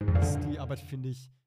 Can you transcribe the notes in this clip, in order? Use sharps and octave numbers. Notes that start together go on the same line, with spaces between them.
G#2
F2
A#2
D3